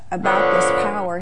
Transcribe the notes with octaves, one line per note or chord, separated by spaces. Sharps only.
D3 F3 B3 D4 C#5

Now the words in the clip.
about this power,